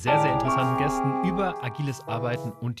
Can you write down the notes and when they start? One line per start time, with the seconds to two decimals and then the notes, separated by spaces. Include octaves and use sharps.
0.07 A2 G#3 G4 G#4 A#4 D5 A5
0.45 C4 G4 A#4 E5 C#6
2.07 C#3 E3